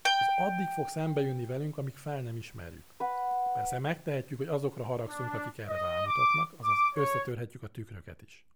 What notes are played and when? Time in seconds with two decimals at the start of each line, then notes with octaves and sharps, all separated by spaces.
0.05 G5 G6
3.00 B4 F#5
5.09 D4
5.69 D#5
6.07 D6
6.64 D6
6.95 C#5